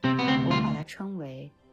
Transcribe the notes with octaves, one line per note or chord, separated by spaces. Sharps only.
C3 C4
B3
D2 C4
D2 F4